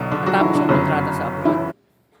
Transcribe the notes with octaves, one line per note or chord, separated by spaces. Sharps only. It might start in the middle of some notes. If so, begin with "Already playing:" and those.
Already playing: B1 B2 D3 F#3 D4
D3 D4
F#3 F#4
E3 E4
D3 D4
G1 F#2 C#3 F#3 C#4
E3 E4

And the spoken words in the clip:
natapos yung kontrata sa abroad.